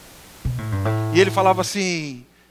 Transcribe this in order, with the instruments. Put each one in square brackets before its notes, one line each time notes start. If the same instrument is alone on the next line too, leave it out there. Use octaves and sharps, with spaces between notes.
[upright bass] B2
A2
G2
A2